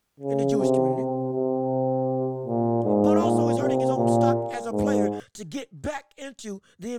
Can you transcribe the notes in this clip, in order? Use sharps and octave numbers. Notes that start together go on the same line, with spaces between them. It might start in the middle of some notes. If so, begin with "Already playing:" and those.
C#3
C3
C3
C3
A#2
G#2
A#2
C3
A#2
G#2